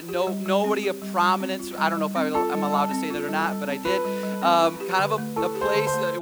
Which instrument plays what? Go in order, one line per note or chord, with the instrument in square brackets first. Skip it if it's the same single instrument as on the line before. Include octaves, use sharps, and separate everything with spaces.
[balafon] G4
G3
G3
C4
G4
G3
G3
C4
F4
G3
G3
C4
[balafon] F4 [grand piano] A4
[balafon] G3
G3
C4
F4
G3
G3
C4
[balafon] F4 [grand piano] B4
[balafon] G3
G3
C4
E4
G4
D3
A3
[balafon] E4 [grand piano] A4
[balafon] G4
[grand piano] C5
[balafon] D3
[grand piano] C5
[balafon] A3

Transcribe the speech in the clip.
no, nobody of prominence. I don't know if I, am allowed to say that or not, but I did. Um, kind of a, a, place. It